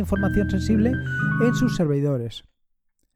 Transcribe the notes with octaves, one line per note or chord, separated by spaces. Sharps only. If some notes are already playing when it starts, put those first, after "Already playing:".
Already playing: E2
B2 F#3 A#3 D#4 G6
E2
B2 F#3 A#3 D#4
C3 G6
F#6
D#3 G#3 C#4 D#6
C#6
C3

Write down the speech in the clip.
información sensible en sus servidores.